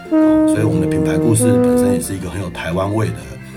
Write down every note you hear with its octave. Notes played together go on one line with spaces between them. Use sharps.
D#4
D#3
B3